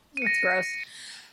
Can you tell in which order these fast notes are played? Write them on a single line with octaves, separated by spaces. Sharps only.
D#7 C#7 A#6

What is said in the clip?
That's gross.